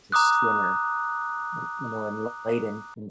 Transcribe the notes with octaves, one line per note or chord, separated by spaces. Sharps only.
A#5 D6 D#6 F#6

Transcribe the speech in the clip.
to Skinner. You know, in late in, in